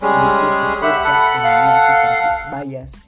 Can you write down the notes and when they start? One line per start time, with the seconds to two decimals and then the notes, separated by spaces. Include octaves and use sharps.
0.02 G3 G#3 C#4 G#4
0.82 G4 E5 F#5 B5
1.04 A4 F#5 B5
1.43 F5